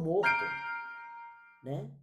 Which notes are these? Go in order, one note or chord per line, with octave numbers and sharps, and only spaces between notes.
A#5 F6 G6 C7 D7